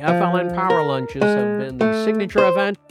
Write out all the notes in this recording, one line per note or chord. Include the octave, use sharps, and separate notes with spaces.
F3
A#4
G#3
A3
C5